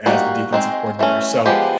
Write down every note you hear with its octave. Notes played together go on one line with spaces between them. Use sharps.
G3 A#3 D#4 F#4
G#3 C4 D#4
E3 A3 C#4
F3 G#3 B3 G4